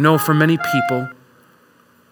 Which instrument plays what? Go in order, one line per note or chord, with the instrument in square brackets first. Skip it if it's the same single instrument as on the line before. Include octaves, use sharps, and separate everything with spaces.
[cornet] G#4
F5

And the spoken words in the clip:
No, for many people,